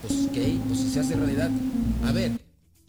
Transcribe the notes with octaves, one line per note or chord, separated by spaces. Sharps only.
C#4
C#4
A1 A2 C4
C4
C4
C4
A1 A2 C#4
A#3
C4
C4
A#3
A#1 A#2 A3
A#3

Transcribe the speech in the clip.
Pues qué, pues si se hace realidad. A ver,